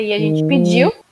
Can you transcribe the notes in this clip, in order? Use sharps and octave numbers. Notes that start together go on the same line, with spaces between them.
D#3
F3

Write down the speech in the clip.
e a gente pediu